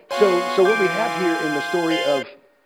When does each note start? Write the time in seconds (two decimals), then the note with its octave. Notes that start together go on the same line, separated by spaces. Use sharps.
0.11 B3 F#4 G#4 C#5 F5 G#5 C6
0.65 E3 D6 G6 D7
1.91 C5 A6 C7 F7 G7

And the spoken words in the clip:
so so what we have here in the story of